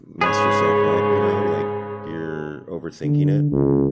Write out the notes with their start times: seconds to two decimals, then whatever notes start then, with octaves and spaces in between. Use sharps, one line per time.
0.21 G#2 C#3 G#4 B4 C#5
3.04 D3
3.52 C#2